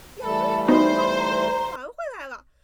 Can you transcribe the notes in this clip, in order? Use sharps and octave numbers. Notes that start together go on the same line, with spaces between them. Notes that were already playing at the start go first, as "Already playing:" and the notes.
E3 G3 A3 A4 B5
B3 D#4 F#4 C5
A#5